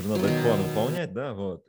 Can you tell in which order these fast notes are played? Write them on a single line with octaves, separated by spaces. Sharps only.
F#3 B3 D#3 B2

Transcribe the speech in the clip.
же надо план выполнять, да, вот.